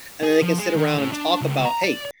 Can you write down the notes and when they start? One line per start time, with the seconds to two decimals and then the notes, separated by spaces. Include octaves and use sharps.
0.23 G#4
0.42 F3
0.58 G#3
0.76 D#3
0.98 A2
1.12 D4
1.41 C#2
1.65 A#5
1.84 D5